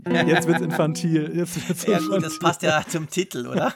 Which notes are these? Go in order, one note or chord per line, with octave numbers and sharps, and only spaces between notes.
F3 B3
D#4